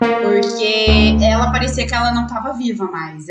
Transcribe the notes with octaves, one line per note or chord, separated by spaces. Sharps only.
A#3
D2